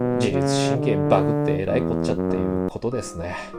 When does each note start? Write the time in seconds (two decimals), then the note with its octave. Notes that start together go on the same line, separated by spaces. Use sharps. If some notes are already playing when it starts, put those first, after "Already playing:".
Already playing: B2
0.31 C#3
0.77 D3
1.69 E2
2.16 F#2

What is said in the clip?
自律神経バグって偉いこっちゃっていうことですね。